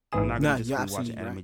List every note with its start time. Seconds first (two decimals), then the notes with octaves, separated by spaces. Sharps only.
0.12 A1 G#2 E3 E4 G#4 E7